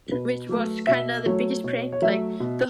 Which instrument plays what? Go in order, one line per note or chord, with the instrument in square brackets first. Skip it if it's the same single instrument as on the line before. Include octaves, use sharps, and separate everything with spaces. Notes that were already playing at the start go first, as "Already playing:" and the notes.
[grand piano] B2 B4
F#3 A3
B2 E5
F#3 A3 C#5
B2 C#5
C#5
F#3 A3 E5
B2